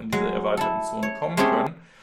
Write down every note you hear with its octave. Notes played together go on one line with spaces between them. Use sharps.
F#3 G#3
E4 A4
C#5
G#3 A3 C4 C#4 G4 G#4